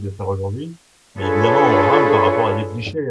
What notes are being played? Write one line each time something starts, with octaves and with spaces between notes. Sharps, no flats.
D4 F4 G#4 A4 B4 C#5